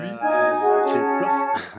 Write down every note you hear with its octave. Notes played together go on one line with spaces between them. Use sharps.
D#4 G#5 G#6
F#4 G#4
C#4 A5